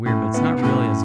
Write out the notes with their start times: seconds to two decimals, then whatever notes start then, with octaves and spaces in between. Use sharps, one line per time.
0.06 A2 C#4
0.34 B3 C#4
0.57 D#4
0.63 A2 C#4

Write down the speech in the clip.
weird, but it's not really as